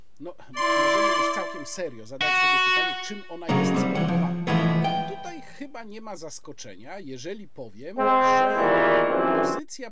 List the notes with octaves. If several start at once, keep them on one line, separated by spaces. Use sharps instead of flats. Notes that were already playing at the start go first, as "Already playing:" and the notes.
E4 D5 C6
F#4
C#3 F#3 A3 A#3 D#4
G3 C4
E3 F#5
F3
E3 F3 G#3 A3 B3
G5
G#3 C4
E2 A#2 D#3 E3 G3
A#1 F#2 E3 C4